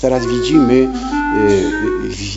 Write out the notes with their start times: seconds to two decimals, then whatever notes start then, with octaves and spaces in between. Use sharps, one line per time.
0.18 F4
0.25 F#4
0.53 C4
0.82 C4
0.92 B3
1.01 C4
1.12 D4
1.62 D4
1.71 D#4
1.85 F#4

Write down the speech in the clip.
teraz widzimy Y, w